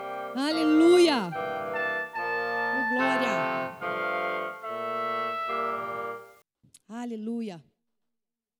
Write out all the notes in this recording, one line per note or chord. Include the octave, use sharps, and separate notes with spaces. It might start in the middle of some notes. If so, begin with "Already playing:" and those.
Already playing: C3 G3 A#3 G5
A#2 F3 A#3 F5
G2 E3 A#3 G5
A5
A#2 F3 A#3 A5
C3 F3 A3
G2 F3 A3 F5
A#2 A3 E5
A#2 G3 A#3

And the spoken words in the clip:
Aleluia! Oh, glória! Aleluia!